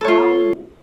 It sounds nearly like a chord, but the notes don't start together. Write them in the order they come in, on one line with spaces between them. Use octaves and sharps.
A4 C#5 F4